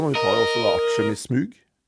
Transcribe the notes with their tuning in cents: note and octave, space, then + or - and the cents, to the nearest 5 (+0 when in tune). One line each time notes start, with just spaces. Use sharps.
A#4 +0 D#5 +0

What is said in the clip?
Og hun tar jo også da artium i smug